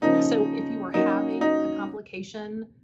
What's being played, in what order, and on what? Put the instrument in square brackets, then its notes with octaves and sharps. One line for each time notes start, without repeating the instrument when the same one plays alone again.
[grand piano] C#3 F3 A#3 C#4 [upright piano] D#4
[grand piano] F#3 A#3 C#4 F#4 [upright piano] D#4
[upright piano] D#4